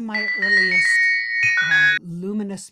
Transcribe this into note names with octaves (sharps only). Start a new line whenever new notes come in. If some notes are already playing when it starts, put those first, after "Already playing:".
B6
B6
A#6
B6
C#7
B6
D#7
F#6
G#6